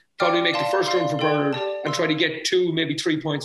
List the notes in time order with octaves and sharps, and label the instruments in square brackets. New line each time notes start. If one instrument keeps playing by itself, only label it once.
[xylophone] D5 G5 D6 F6
D5 F5 A5 C6
D5 F5 C6
A4 D5 G5 C6
G4 D5 A5
F5 C6 E6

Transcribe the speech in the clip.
probably make the first run for Bernard, and try to get two, maybe three points